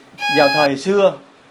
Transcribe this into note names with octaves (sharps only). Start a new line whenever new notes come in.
G#5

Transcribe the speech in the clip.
vào thời xưa